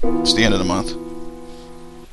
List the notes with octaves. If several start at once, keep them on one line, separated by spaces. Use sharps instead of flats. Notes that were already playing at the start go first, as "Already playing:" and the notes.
E3 B3 F4